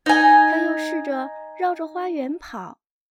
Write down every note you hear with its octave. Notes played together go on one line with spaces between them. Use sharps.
D#4 G#5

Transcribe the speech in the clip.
他又试着绕着花园跑，